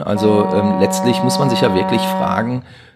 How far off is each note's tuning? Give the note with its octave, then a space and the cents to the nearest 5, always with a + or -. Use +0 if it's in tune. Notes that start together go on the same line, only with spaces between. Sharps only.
F#3 +35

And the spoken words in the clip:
Also ähm, letztlich muss man sich ja wirklich fragen,